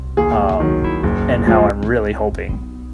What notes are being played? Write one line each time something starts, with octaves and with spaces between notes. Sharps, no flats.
D#2 G#4
D#3 F#3
F#1
F3 G#3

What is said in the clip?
um, and how I'm really hoping